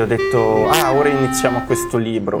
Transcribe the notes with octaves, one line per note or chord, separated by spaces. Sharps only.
G4
G4
G4
F#4
F4
E4
C4
F4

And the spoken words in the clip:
ho detto, ah, ora iniziamo questo libro.